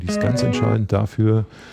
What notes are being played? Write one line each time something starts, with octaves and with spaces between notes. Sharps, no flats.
G#3 D#5
B2
D5
B3
B2 G#4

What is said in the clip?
die ist ganz entscheidend dafür,